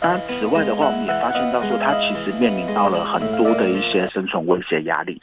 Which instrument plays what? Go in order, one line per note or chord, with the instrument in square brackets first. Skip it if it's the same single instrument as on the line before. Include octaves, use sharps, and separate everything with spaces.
[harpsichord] E3 [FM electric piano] D#5 F5
[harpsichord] B3
G#3
[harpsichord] E4 [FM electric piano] E5 F#5
[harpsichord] E3 [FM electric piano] E5 F#5
[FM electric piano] F#5
[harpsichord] B3 [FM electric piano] D#5 F5
[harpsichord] G#3 [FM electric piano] F#5
[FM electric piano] F5
E5
[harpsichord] E4 [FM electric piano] D#5 F5
[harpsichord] E3
B3
G#3
E4
[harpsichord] A2 [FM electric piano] E5
[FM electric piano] F5
[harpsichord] A#3 [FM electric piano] D5 E5
[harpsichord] F3